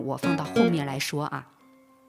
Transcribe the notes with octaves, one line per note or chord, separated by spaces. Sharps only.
F#2 C#4
F#2
A#3
F#2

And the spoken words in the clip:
我放到后面来说啊。